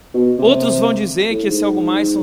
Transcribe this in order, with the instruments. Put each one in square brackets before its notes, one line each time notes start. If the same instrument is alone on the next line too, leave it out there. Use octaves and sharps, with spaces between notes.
[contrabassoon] B2
C3
A2
G#2